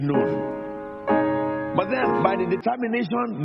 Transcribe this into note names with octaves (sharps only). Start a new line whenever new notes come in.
G#3 D#4 G#4 C#5
G#3 D#4 G#4 C#5
A#3 F4 G#4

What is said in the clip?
known. But then, by the determination,